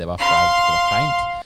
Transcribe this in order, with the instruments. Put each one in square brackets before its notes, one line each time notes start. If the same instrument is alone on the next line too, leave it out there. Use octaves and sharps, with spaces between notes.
[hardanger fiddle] F5 C6